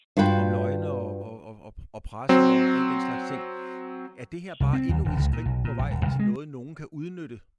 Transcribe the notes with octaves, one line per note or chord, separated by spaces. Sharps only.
G2 F4 F#4 B4 G5
F#3 C4
C2
C4
D#2
D#1
C#2
A#2
B1
A#2
A#1
D#1
C2
G#3